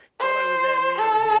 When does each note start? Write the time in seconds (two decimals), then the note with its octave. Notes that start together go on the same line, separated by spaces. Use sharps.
0.20 C5
0.98 A4